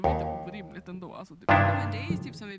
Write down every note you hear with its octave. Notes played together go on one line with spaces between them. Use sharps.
D#2
G2 C3 D#3 B3 D4 E4